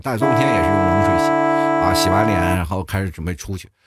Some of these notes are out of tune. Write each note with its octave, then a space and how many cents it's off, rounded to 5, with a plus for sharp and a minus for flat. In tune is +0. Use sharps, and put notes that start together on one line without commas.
D3 +0 E4 +0